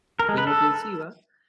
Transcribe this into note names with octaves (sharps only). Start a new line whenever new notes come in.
A#4
G#3
B4
A4